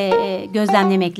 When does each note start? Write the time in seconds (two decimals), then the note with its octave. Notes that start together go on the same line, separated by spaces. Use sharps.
0.11 A#4
0.69 G4
0.83 F#4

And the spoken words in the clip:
e, gözlemlemek